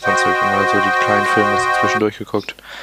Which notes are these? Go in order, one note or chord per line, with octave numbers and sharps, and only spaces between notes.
F#4 C5 D#5 G5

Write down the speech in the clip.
Sonst habe ich immer so die kleinen Filme so zwischendurch geguckt.